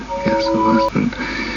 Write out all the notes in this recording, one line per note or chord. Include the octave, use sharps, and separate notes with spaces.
C#5 A#5
E4 A#5
E4 B5
C#5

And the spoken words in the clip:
Yes, it was.